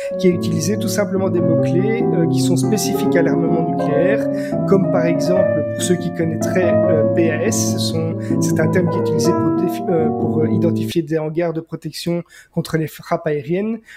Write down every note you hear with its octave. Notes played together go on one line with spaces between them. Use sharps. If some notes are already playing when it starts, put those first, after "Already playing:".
Already playing: C#5
F#3
A2
A2
F#3
F#3
A2
C3 C#5
C3 G4
G3 G4
E3 F#4
C3
C3
F3 G4
C#3
G#4
C#3
F3
F3
C#3
C5
C#3 C#5
C#3
D5
G3
E3 E5
C#3
D#5
C#3
F3 D5
D#5
A2 D5
A2
F3
F3
A2
F3 E5
A2 D#5
A2 C#5
F3
F3
A2
A2
A2
G3
E3
A2
B4
A2
B4
G3 A#4
A#2
E4
A#2
G3 F4
G3
F#4
A#2
A2 G4
A2
G3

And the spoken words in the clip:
qui a utilisé tout simplement des mots-clés euh, qui sont spécifiques à l'armement nucléaire, comme par exemple, pour ceux qui connaîtraient euh, PAS, ce c'est un terme qui est utilisé pour, pour identifier des de protection contre les frappes aériennes.